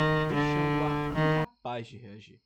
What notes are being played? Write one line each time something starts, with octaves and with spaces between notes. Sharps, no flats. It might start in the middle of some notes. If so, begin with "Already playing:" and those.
Already playing: D#3
D3
D#3